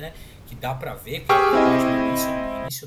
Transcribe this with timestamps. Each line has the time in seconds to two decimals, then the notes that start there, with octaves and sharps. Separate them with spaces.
1.29 G4 G#4 G5 C#6 E6 F6
1.53 C4 E4 D#5